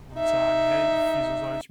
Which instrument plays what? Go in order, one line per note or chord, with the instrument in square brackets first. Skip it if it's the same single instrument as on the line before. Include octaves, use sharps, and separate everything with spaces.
[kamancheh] D#4 E5